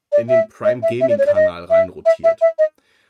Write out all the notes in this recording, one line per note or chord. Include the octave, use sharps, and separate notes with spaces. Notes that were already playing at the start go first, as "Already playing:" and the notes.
D5
E5
D#5
E5
E5
D5
C#5
D5
D#5
E5
E5
E5
E5
D#5